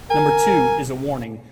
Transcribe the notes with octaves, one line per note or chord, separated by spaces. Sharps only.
A#4 G#5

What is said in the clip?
Number two is a warning.